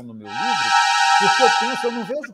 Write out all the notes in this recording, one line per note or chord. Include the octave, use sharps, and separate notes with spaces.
G5 G#5 A#5 E6 F#6